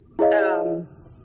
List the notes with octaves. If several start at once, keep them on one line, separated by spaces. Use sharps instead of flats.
E4 G#4 C#5 D#5 F5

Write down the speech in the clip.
um,